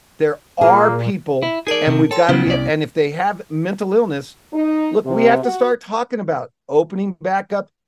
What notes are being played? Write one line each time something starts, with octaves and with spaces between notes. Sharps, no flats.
A#2 A#3 G#4
E4
D#4 G#4 A#4 D5 A5
C3 D#3
A4 C#5 G5 C6
C#3 F#3 B3 C#4 E4
C2 D5
D#4
C3
F#4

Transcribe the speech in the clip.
There are people, and we've got to be, and if they have mental illness, look, we have to start talking about opening back up